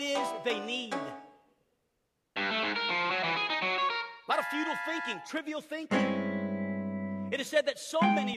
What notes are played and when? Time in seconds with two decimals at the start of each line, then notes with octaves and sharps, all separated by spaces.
0.15 G3 B3 E4
0.49 F3 D4 F#5
0.91 D3 A3 C#4 D#4
2.37 G2
2.50 A3
2.63 G#2
2.76 A#4
2.89 F3
3.11 F#3
3.24 E3
3.37 G#4
3.50 D#4
3.62 F#3
3.78 C#5
3.90 A#4
4.30 F5 G#5 A5 B5
5.91 G2 G#3 C4 C#4 E4
8.02 G#3 G5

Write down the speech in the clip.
is they need. A lot of futile thinking, trivial thinking. It is said that so many,